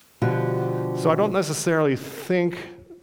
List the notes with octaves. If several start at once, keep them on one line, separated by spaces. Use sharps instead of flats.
B2 D3 F3 F#4 G4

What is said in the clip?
So I don't necessarily think